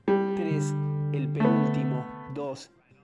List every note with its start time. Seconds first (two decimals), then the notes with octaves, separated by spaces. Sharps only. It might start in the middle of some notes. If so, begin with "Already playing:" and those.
0.08 G3
0.50 D3
1.40 A3 B3